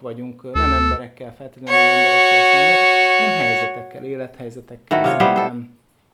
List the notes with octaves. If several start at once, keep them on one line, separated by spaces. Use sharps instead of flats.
D2 A4
F#4 C#5
D#3 A3 E4 F#4
C3 F4 C#5
G3 B3 E4 C5
A4 C5